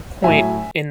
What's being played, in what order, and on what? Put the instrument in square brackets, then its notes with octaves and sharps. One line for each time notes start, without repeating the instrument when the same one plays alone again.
[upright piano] A2 F#3 E5 G#5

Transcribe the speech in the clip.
point in